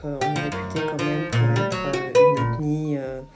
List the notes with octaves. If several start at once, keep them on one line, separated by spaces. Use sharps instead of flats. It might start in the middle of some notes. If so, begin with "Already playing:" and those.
G4
F3
F#2
D#3
F3
A#2
G3
F#3
F#4
B4
A#2